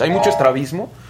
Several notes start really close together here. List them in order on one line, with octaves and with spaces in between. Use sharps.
F5 D5 A#5 G#5 E5